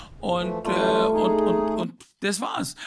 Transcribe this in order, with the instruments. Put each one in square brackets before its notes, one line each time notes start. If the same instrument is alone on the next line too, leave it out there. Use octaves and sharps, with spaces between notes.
[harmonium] E2
E3 F3 A3
[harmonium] E3 G3 F4 [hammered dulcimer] A3
[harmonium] D#4 G#4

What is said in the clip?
und, äh, und, und, und das war's.